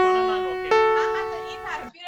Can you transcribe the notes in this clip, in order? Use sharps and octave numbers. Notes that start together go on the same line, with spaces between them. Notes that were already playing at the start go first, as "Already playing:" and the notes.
Already playing: F#4
A4